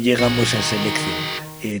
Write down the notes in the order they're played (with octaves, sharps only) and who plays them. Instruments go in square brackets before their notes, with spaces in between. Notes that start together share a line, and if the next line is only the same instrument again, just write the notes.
[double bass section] A#1 [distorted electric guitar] F#4 G#4
[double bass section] D#3